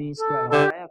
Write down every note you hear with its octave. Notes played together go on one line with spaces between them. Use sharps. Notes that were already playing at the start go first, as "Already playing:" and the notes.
A4
A4
D3 G4